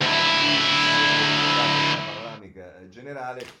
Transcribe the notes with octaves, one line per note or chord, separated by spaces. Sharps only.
D2 E4